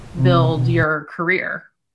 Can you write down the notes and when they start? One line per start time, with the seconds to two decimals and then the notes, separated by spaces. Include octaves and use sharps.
0.17 C3
0.47 B2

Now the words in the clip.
build your career.